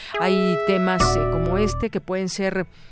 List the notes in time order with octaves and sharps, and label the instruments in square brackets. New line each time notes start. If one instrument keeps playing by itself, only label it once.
[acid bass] G#4 [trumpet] E5
[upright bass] D#1 [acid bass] F#4 [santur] D5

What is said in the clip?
Hay temas eh, como este que pueden ser